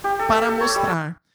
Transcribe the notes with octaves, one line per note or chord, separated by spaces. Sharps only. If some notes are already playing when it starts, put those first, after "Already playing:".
G4
A4
E5
A4
C#5
G3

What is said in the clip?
para mostrar